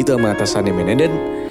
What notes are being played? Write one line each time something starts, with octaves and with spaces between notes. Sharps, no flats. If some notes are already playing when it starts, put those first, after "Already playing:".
Already playing: D#4 F4
F4 C#5
C5
D#4 C#5
F4 F#4
D#4 G#4
C#4
D#4
F4
D#4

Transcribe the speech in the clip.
gitu sama atasannya men. Dan